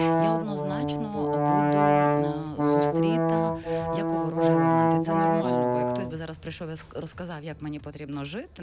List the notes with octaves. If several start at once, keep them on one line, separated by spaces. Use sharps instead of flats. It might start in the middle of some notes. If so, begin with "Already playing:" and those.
Already playing: E3
D3
D3
D3
E3
E3
E3
E3
B2